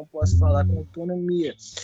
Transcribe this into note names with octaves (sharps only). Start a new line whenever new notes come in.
F#2
F2
F2
F#2